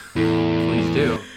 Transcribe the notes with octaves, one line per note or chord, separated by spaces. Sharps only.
E2 A2 A3 E4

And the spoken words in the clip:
please do.